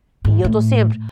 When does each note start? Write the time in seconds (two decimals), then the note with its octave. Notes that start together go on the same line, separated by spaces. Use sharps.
0.25 G#2
0.44 A2